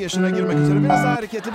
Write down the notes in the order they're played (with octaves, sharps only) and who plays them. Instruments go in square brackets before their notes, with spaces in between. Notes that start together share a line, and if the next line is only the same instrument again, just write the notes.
[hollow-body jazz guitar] F#3
A3
D3
G3
[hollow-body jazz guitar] D3 [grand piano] F#5